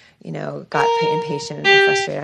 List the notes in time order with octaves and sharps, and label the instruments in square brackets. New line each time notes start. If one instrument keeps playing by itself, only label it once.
[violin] A#4
G4